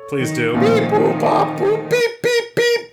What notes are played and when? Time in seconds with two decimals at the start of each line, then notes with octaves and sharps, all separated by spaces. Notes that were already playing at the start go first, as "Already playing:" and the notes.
Already playing: A4 C#5
0.20 D#3
0.54 A#2 D#3 F3 A3 C4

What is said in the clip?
Please do. Beep boop bop boop beep beep beep.